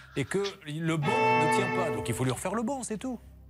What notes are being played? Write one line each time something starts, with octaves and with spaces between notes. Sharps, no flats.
B2 A4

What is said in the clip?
et que le banc ne tient pas. Donc, il faut lui refaire le banc, c'est tout.